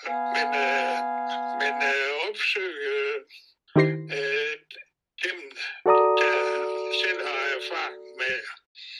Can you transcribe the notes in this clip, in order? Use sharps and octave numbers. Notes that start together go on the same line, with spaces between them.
B3 F5 G#5
D#3 E4 G4 C5 A#6 C7
F#4 A4 D5 A#5 D#6